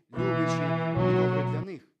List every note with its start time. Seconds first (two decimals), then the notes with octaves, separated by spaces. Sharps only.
0.17 B2 E3 A#3 C#4
0.96 B2 F#3 A#3 C#4